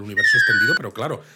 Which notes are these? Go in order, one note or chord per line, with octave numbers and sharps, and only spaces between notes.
A#6
A6
G#6
G6
F#6